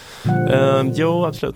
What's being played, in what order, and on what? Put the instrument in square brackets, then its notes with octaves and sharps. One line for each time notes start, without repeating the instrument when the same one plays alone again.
[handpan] A#2 D3 F3 G3 F#5